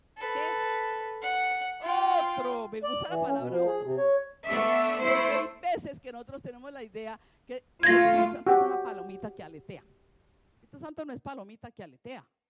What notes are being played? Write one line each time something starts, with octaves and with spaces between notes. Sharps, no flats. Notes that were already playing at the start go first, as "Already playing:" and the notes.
A4 B4
F#5
F4 G5
D5
E3
C#4
B2
F3
G#4
C3
C#5
A3 B3 D4 E5
A3 E4 C5
A3 F4 G#6 A#6
F#4 G4